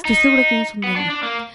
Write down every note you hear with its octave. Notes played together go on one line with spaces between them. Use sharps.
D#4
B3
D4
D4
A#3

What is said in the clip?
Estoy segura que vimos un duende.